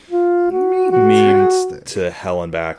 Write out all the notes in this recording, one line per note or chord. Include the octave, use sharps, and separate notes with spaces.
F4
F#4
F#4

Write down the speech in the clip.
memed to hell and back.